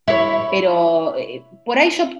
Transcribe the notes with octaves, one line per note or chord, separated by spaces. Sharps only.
E4 C#5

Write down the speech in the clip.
pero eh, por ahí yo